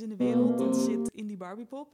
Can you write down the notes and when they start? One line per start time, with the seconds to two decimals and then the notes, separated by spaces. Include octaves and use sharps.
0.19 B2 B3
0.30 A#3
0.39 A3
0.49 A#3
0.59 C3